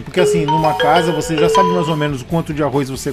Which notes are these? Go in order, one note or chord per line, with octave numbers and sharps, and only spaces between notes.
G#4
A#5
F#5
B4
A#4
A4
B5